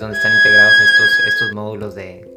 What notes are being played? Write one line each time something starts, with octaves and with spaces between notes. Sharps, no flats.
G#6